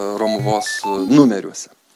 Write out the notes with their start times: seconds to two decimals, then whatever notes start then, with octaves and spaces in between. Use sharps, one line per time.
0.21 E5
0.39 C3
0.52 F#5
0.66 A6
0.84 A5
0.98 C#4
1.11 C#4